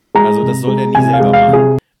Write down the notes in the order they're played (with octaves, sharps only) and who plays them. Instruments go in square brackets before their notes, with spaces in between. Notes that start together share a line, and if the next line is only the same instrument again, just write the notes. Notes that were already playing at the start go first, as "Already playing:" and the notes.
[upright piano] G#3 A#5
C3
G#3
C3 G#5
F5
G#3
F5
C3
G#4